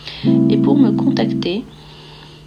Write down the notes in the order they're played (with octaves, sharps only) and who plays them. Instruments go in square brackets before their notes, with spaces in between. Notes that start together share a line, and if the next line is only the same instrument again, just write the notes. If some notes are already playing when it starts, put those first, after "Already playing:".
[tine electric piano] C#3 G3 A3 C4 E4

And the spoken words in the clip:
et pour me contacter.